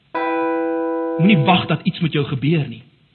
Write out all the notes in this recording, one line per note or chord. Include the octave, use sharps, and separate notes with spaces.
E4 B4 E5 G5